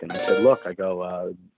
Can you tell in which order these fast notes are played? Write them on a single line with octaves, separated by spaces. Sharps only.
F#5 C#5 D5 A#5 A#4